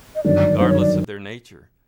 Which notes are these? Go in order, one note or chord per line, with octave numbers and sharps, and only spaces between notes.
D#5
G1 F#2 D#3 D5
G1 F#2 D#3 C5
C#5
D5